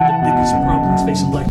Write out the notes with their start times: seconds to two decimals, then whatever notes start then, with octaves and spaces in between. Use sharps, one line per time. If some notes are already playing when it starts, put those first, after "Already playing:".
Already playing: E3 F#5 A5
0.21 B2
0.52 F#1
0.82 F#2
1.11 F#2